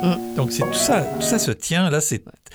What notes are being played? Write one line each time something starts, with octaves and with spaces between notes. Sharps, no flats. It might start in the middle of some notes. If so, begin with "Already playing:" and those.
Already playing: A#2 F#5
A#2
A#2
B1 C#5
D#5
E5
C#3 F#5
E5
D#2
D#5